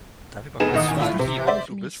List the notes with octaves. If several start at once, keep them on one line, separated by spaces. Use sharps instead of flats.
F1 B3 D#4 G#4 E7
A1 D#3 D#5 F#5 D#6
D#3 G#5
A2 E4 F4
C3
C5 D5 E5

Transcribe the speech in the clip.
Darf ich mal kurz fragen, wie hoch nicht, du wie bist?